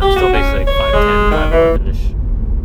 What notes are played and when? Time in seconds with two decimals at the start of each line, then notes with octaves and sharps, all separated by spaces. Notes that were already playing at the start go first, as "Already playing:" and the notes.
0.02 G4
0.16 F#4
0.33 C#4
0.67 C#5
0.93 G#3
1.31 D#3
1.51 E3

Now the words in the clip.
I'm still basically like 5'10, 5'11 ish